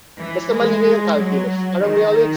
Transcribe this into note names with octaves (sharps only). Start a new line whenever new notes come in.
E3
G#3
F#3
D#3